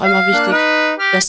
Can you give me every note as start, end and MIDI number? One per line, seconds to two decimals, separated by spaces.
0.05 0.42 77
0.33 0.50 58
0.33 0.50 62
0.33 0.50 90
0.51 0.94 63
0.51 0.93 71
0.99 1.18 67
0.99 1.15 89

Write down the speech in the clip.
einfach wichtig, dass